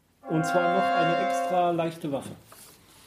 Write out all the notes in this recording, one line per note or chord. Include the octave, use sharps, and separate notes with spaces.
C4 C5 C#5 F5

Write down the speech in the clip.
und zwar noch eine extra leichte Waffe.